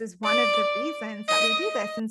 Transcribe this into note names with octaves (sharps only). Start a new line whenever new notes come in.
D5
D#5